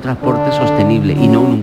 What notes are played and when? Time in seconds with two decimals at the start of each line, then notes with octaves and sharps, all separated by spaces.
0.23 D3 D4
1.17 F#3 C#4